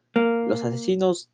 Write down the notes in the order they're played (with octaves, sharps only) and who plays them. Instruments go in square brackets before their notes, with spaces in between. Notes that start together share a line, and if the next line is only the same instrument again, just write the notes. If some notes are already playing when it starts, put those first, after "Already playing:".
[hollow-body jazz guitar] A#3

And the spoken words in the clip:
los asesinos